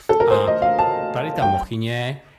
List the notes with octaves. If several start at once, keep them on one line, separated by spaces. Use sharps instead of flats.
A4
A#4
C5
D#5
F5
A5
G5